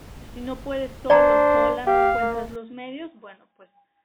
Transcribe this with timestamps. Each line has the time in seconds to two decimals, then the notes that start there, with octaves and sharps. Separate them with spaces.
1.10 D4 C5 D5 G#5 A#5
1.87 G4 F5
2.22 A#3